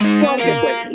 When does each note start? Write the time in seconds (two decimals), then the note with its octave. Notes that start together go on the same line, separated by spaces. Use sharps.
0.01 G#3 D#4
0.23 B3
0.40 A#4 F5